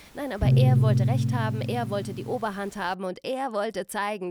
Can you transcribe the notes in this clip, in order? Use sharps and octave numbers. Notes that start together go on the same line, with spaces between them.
A2 C3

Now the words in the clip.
Nein, aber er wollte Recht haben, er wollte die Oberhand haben und er wollte zeigen,